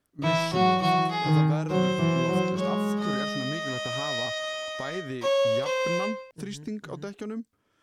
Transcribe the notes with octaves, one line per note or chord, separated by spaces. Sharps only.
E3 E4
F#3 F#4
E3 F#4
G#4
D#3
F#3 C5
E3
F#3
G#3 C#5
D#5
C#5
C5